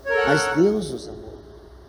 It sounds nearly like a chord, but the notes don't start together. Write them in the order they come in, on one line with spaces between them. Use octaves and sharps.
C#5 A#4 A4 F#5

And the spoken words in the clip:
Mas Deus nos amou,